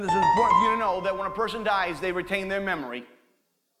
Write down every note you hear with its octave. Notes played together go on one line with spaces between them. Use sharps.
A5
A#5
B5
C6